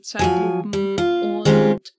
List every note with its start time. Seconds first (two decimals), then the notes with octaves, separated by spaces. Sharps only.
0.19 F3 F#3 G#5
0.73 G3
0.98 F4
1.45 D#3 G#3 C4 C#4 F4 G4